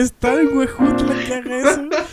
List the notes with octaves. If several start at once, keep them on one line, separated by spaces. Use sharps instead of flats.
A#4 C#7
A#2 C4 D4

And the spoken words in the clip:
Es tan huejutla que haga eso